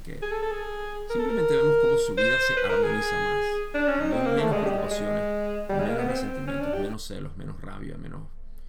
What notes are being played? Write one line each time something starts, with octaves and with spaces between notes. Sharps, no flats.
G#4
A4
A4
G#4
A#4
A4
A#4
C5
B4
A#4
G#4
D4
C#4
D#4
C4
A#3
A3
G#3
G3
G#3
G#3
G3
G#3
A#3
B3
C4
C#4
D4
G4